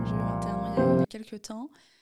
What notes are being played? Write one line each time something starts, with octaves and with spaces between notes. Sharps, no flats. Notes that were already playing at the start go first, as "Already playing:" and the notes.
Already playing: C2 A#2 F3
C3 F3 C5